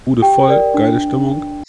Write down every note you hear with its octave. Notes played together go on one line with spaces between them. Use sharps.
G4 G5
A#4 D5
D4